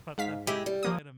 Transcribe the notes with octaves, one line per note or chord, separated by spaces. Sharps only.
G#2 F5 B6
G#3 E4 G4
G3
F3 A#3 D#6